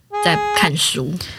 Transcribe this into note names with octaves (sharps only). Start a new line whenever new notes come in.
G#4